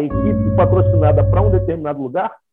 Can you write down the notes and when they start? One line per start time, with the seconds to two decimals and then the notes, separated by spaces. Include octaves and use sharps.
0.10 A1 G2 C#5